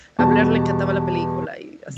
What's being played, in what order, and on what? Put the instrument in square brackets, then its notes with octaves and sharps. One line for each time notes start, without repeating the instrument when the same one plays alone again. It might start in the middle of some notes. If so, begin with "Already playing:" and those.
[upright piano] E2 B2 G3 B3 A5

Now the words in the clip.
a Blair le encantaba la película y así.